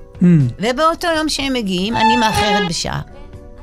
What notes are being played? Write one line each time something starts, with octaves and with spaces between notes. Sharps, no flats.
A5
G#4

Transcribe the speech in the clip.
Hmm. ובאותו יום שהם מגיעים, אני מאחרת בשעה.